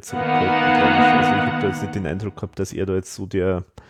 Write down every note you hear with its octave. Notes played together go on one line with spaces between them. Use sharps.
D#3 A#3 B3 F#5